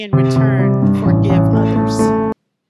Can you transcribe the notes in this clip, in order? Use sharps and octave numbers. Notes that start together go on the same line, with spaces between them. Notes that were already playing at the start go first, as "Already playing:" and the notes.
C3
C3
G3
G2
A1
A1
A3
A3
A3